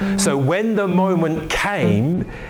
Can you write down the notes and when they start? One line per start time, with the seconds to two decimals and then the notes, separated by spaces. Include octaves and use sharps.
0.01 G3
0.92 F#3
1.83 F3